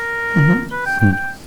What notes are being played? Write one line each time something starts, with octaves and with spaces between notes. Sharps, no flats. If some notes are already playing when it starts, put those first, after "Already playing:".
Already playing: A#4
B4
G5
G5
G5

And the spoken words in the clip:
Uh -huh. mm.